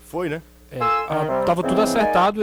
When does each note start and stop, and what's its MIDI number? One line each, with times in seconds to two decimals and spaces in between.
0.80 1.01 65
0.80 1.01 69
0.80 1.01 80
0.80 1.01 84
0.80 1.01 88
1.10 1.26 51
1.29 1.50 48
1.29 1.50 55
1.63 1.97 44
1.63 1.97 49
1.63 1.97 52
1.63 1.97 53
1.63 1.97 60
1.99 2.20 56
1.99 2.20 58
1.99 2.20 63
1.99 2.20 74
1.99 2.20 80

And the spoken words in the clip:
Foi, né? É, a, tava tudo acertado.